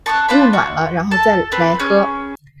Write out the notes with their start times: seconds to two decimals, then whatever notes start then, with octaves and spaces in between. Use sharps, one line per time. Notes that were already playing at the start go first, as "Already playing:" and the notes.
0.06 A5 C#6 D#6 F#6
0.28 D4 F4 C5 B5
0.53 F#4
1.11 A4 A5
1.52 C4 B4
1.80 C#4 G#4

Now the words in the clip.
焐暖了，然后再来喝。